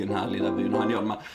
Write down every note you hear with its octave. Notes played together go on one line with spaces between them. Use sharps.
E4 G4 C5
B3
E4 G4 C5
B3
E4 G4 C5